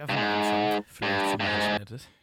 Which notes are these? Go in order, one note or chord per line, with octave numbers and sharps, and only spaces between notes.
G2
G#2
G2
G2
G#2